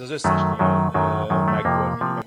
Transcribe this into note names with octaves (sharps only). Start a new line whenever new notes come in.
F#2 D#3 F#3 A3
F#2 D#3 F#3
F#2 D#3 F#3
F#2 D#3 F#3
A3
F2 C3 F3 A#3
C3 F3